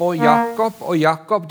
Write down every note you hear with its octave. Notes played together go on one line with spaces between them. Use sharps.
A#3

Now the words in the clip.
over Jakob, og Jakob